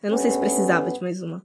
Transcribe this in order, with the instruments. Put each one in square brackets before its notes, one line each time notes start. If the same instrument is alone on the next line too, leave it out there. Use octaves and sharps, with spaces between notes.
[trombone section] G2 A3 B3 C#4